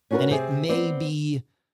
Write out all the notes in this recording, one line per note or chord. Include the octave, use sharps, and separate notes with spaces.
C#4 D4 F#4 G#4 A#4 B4
C3 C4 G#4
B3 C4 D5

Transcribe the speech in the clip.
and it may be